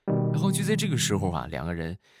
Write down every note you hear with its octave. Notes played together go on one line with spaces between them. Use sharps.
B2 D#3 G3